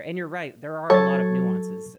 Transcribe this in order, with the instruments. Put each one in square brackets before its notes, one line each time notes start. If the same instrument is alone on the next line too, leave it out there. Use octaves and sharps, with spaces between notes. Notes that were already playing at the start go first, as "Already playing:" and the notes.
[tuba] F#3 [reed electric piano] A4 C#6 A6 [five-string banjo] C#5